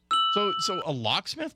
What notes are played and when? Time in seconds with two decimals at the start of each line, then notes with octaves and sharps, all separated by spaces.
0.11 E6 F#7